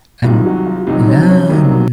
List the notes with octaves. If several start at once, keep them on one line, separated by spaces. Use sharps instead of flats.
C2 C3 D#3 F#3 F4
F#4
F4
C2 C3 D#3 F#3 D#4
D#4
C#4
C4
C#4
C2 C3 D#3 F#3 A#3
A#3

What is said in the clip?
أن لا